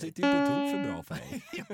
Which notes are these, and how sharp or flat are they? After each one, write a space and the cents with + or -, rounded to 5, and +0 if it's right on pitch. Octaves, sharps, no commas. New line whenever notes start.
C#4 +35